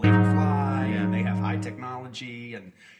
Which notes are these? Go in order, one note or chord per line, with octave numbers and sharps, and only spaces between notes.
G#2 F#3 D#4